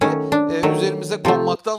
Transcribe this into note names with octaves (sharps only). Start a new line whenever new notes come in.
D#3 F#3 A3 C#4
D4
D#3 F#3 A3
C3 F3 A3